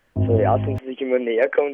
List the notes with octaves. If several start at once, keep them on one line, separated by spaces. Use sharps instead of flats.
G#1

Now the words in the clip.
so, ja, sind sie sich immer näher gekommen.